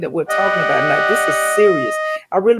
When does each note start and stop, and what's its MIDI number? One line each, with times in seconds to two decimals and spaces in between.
0.29 1.62 67
0.29 1.62 74
0.29 2.16 75
0.29 1.62 78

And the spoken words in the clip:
that we're talking about. Now this is serious. I really